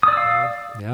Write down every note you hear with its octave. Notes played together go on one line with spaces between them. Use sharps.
D5 F5 D#6 E6